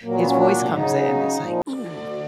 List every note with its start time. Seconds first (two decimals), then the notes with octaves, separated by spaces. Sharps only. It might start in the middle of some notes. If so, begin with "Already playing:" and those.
0.03 A#2 F#3 A#3
0.15 B3
0.25 C#4
0.37 D4
0.65 D4
0.70 C#3 F#3 D#4
1.38 A#2 F3